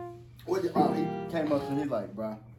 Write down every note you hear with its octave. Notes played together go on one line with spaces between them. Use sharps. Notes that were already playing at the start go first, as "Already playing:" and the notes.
Already playing: F4
E3 G3 A#3 F4 G4
G#4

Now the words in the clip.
what? you- Oh, he came up to me, he's like, bro,